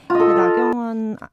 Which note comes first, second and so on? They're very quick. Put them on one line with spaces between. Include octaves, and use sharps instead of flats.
F4 D#5 A4